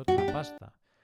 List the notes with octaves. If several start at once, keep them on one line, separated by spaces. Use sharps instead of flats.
F#4
G4
D4